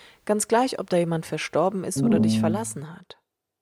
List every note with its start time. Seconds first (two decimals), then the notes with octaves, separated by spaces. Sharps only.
1.96 C#3
2.03 A#3
2.09 G#3
2.16 A2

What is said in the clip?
Ganz gleich, ob da jemand verstorben ist oder dich verlassen hat.